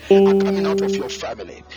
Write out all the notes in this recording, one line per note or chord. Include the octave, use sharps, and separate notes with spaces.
G3